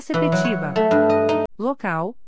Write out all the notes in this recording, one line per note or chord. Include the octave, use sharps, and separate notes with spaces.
E3
F#3
C#5
A3
G2
D#5
D#4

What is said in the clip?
Sepetiba. Local: